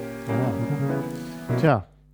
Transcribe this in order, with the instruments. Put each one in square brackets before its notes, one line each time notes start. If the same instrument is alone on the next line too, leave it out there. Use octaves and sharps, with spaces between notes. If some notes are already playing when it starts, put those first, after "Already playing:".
Already playing: [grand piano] A#2 A#3 C#4 G4
C#3 G3 A#3 C#4
[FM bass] A#2
D3
C#3
[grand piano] E3 B3 E4
[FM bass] B2 [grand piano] F#3 A#3 C#4 E4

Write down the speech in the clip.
naja. Tja,